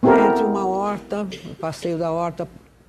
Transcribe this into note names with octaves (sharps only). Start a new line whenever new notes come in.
B3 C4 E4 G4 A4 A#4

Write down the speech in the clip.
entre uma horta, passeio da horta,